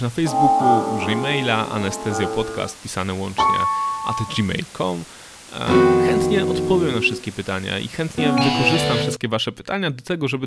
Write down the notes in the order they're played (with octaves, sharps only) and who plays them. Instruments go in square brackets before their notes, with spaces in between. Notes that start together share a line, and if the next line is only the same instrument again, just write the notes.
[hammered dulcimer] A3 C4 C#4 D#4
A2 G3 A3
G#3 F4
A3
A2
[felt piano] A5 C#6
[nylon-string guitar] F2 D#3 [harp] B3 C4 F#4
[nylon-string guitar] B3 [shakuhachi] C#4
[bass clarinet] C#3 [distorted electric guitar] G#5 B5
[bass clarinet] A2 [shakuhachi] B4
[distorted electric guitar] D2 D5 [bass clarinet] D3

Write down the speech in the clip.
na Facebooku, użyj maila anestezjopodcast pisane łącznie at gmail.com. E, chętnie odpowiem na wszystkie pytania i chętnie wykorzystam wszystkie Wasze pytania do tego, żeby